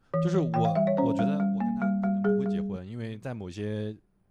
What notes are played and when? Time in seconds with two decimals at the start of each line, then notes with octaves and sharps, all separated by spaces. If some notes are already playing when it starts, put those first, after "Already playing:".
0.14 E3
0.34 E3
0.54 E3 G5
0.65 F5
0.75 G3 E5
0.87 C#5
0.97 C#4 C5
1.19 G3
1.40 G3
1.60 A#3
1.82 G3
2.03 G3
2.25 G3 G#4
2.46 G3